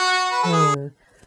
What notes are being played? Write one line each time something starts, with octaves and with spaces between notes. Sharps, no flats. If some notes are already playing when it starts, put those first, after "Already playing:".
Already playing: F#4
B4
A4
G#4